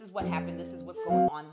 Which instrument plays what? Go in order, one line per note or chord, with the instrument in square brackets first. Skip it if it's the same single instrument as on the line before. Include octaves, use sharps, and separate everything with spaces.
[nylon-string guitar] F2 G#4 D5
[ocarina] A4
[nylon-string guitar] F#3 C4 [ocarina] F5